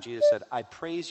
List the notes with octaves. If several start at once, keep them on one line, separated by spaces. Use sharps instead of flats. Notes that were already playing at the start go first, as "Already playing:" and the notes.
D5